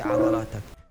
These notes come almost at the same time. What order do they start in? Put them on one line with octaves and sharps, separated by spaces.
D#4 C5 C#5 E4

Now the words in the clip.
عضلاتك.